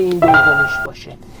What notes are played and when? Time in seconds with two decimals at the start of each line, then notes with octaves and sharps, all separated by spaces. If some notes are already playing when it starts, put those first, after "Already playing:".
0.22 E5
0.28 G5
0.34 F6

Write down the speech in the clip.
این دومیش باشه؟